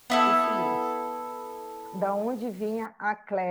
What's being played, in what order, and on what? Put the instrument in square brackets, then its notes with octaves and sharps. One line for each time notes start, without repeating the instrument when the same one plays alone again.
[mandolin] B3 E4 A4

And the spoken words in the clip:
o seguinte: da onde vinha